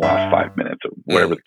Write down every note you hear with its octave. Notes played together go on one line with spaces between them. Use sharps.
G2 E5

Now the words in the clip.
last five minutes or whatever mm-hmm.